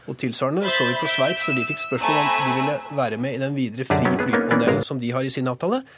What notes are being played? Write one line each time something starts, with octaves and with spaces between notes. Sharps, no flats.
C5 E5 B5 G6 A6
E5 G6 D7
E6
A3 C4 G#5 A#5 B5 E6
F#2 D3 G4 G#4 D5
F#3 B3 C#4 G4
B3 G#4
A#3 B3 C#4 D#4 A#4
E3 A#3 B3 C#4 D4 D5
A1 G#3 A#4 F5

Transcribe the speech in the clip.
Og Tilsvarende så vi på Sveits når de fikk spørsmål om de ville være med i den videre fri flyt-modellen som de har i sin avtale.